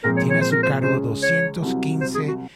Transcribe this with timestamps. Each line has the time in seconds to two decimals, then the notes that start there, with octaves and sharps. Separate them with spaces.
0.04 A#2 F3 G#3 C4 A#4
0.17 C#5
0.30 C#5
0.41 C5
0.52 A#4
0.63 C5
0.83 C#2 C#3 G#3 C#4 C5
1.22 C#5
1.62 C2 C3 F#3
2.01 C5
2.15 G#4
2.28 F#4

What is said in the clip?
Tiene a su cargo 215